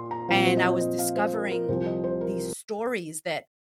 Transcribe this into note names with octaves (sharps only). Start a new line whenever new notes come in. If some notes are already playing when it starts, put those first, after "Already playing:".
Already playing: A#2 C6
A#5
A#2 F3 C4 F5
C5
D#5
C5
D#5
F5
C5
A#4
A#4
C2 C3 F3 C5
D#5
C5
A#4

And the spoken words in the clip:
And I was discovering these stories that